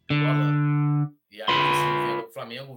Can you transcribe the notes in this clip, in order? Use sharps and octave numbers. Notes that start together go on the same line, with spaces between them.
D3
F4 B4 B5 C6